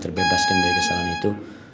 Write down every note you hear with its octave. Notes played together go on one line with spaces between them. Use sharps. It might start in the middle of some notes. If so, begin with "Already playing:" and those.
G#5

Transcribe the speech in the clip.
terbebaskan dari kesalahan itu.